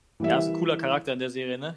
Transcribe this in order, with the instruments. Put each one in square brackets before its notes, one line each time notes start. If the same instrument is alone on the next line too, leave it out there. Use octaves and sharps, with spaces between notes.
[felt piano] E3 G3 A#3 E5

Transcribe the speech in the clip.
ja, ist ein cooler Charakter in der Serie, ne?